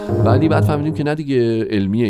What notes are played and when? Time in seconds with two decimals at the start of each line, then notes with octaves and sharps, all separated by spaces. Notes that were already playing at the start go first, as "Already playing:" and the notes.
Already playing: G#3 D#4
0.09 G2 A#2
0.20 G#2
0.32 G2
0.44 G#2
0.55 G#2
0.70 G2